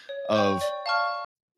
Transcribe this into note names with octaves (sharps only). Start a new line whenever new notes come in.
C#5
G5 C#6 G6
D5
F5 A5 C#6 F6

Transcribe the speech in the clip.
of